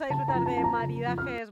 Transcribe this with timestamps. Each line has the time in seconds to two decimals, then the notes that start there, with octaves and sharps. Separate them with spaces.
0.10 C#3 A5
0.28 A#5
0.34 F2
0.46 A5
0.57 F2 A5
0.64 A#5
0.82 C#3
1.06 F2
1.18 F6